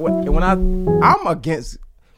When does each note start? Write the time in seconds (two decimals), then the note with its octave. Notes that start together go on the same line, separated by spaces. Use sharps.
0.06 F#3 E4
0.47 F#3
0.87 E2 G#4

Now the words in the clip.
what- and when I I'm against